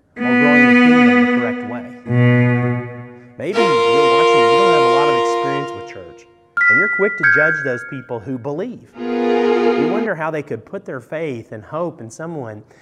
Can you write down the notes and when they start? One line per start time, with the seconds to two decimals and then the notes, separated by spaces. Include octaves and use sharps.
0.19 B3
2.09 B2
3.53 F4 A#4
6.57 F6 B6
7.23 F6 G6 G#6 C#7
8.97 B3 F4 G#4 A#4